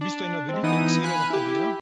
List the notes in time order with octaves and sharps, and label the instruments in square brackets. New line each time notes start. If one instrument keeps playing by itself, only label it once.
[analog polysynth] D4
G#3 C4
E3 B3 D#4 E4 D#6
F5 G#5 B5 F#6
E4 G4